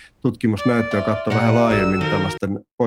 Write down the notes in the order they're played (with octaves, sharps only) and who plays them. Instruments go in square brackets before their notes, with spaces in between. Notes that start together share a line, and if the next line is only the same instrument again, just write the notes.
[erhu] D5
[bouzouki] F4 [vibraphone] E5
[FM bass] A#2 [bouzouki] G3 D#4 [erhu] F#5
[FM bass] G1 [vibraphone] F#4 A4 [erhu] E6
[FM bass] D#3 [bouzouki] F3 [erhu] A#4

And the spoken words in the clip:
tutkimusnäyttöä katsoo vähän laajemmin tällaisten